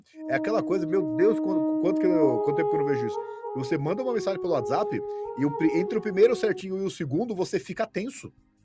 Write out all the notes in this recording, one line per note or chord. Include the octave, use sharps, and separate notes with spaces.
D#4
G#4
A#4
G#4
G#4
F#4
G#4
G#4
A#4
G#4
F#4
F#4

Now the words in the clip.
é aquela coisa, meu Deus, quanto, quanto, que eu, quanto tempo que eu não vejo isso? E você manda uma mensagem pelo WhatsApp e o, entre o primeiro certinho e o segundo você fica tenso.